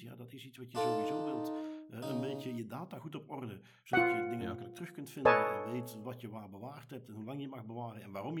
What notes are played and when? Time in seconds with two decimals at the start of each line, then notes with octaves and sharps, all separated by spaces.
0.75 D4 D#4 F4 A4
2.03 C#3 D#4
3.93 F4 F#5
5.25 A4 B4 C#5 D#5 G#5 A5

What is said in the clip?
Ja, dat is iets wat je sowieso wilt. een beetje je data goed op orde, zodat je dingen makkelijk terug kunt vinden en weet wat je waar bewaard hebt en hoe lang je mag bewaren en waarom je